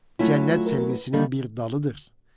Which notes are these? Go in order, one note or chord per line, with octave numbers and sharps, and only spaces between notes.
F#3 A3 C#4 E4 F4
F#4
F4
F4
A#4
A#4
B4
D#3 G3 A#3 A4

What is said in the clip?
cennet servisinin bir dalıdır.